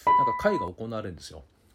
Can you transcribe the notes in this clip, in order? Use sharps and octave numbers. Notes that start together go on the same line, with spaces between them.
B5